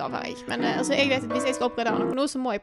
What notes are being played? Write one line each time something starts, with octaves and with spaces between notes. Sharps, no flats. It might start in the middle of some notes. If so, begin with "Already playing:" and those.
B3
D3 D#3 F#3 B4
G#2
D#4 B4 C5 D5 E5 C#6
C#3 E3 F3 G3 A#3 C#4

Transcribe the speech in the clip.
av her, jeg. Men eh, altså, jeg vet at hvis jeg skal oppgradere noe nå, så må jeg